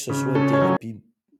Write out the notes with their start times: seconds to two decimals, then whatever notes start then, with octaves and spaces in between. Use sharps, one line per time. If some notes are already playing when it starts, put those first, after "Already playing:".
0.09 C#3
0.35 C#4 A4
0.53 C#5
0.61 F#3